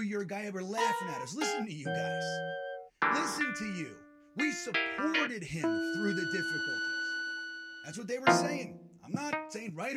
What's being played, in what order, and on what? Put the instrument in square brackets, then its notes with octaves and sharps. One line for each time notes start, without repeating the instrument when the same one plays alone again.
[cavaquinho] A#4 B4 A#5 B5
G#4 F5 G5 G#5
[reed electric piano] E3 [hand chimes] A#4 F#5 [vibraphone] C#5 [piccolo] G6
[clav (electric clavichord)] D3 E3 F#3 G3 A#3 D4
D4
F4
E4 G4 A#4 D#5 F5
G3
C#4 F4 A#4 B4 D5 D#5
[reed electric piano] E4 [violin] F#6
[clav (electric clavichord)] E3 F3 A#3 C4 D#4 F4
D#4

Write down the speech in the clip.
your guy over laughing at us. Listen to you guys. Listen to you. We supported him through the difficulties. That's what they were saying. I'm not saying right